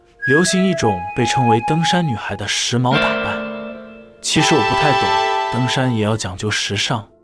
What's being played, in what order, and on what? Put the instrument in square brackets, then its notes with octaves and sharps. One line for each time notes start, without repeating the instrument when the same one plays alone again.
[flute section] G#6
E5
G#5
[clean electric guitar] A3 A#4 C5 D5 E5
[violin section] G4 A4 E5 A5 B5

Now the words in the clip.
流行一种被称为“登山女孩”的时髦打扮。其实我不太懂，登山也要讲究时尚，